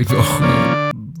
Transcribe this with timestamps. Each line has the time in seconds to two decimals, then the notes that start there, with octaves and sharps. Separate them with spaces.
0.10 D3 C#5
0.42 F3 A#3 C#4 D5
0.73 D3